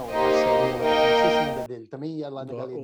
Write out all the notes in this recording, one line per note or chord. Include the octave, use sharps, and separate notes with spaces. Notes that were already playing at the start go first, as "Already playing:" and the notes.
A#3 D#4 G4 C5 D#5
A#3 D#4 A#4 D#5 G5